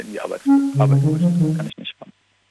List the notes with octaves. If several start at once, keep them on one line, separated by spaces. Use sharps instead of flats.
C#4
C#3
C#3
D#3
F3
D#3